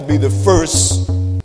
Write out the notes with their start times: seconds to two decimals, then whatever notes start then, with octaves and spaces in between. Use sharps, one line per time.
0.10 G#2
0.20 G2
0.74 F#2
0.91 F#2
1.08 F#2